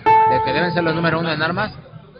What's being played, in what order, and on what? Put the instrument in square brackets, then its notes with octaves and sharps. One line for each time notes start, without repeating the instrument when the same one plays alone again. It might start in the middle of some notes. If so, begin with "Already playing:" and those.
[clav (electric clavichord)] A4